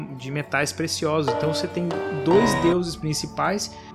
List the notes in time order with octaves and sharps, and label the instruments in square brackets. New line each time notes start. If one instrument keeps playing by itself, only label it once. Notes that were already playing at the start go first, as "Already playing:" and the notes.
[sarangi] D4 [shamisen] A#4 D#5 A5
[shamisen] F#3 D#4 [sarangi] G4
[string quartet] C#3 G#3 A#6 [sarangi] B3 [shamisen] E4 D5 A#5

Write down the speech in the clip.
de metais preciosos, então você tem dois deuses principais